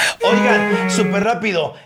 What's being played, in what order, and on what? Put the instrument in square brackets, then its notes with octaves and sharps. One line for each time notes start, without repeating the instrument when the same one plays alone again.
[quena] A#4
[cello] G#3 [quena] B4
[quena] G#4
[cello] F#3 [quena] A#4
[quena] G#4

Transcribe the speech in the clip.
Oigan, súper rápido.